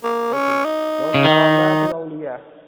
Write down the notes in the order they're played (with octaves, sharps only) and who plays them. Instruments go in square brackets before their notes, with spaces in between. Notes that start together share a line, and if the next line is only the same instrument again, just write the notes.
[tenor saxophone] A#3
C#4
D#4
[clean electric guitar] C#3
D#3